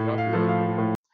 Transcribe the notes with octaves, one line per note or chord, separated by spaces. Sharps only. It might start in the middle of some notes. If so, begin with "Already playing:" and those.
Already playing: A2
F5
F3 A3
F5
A2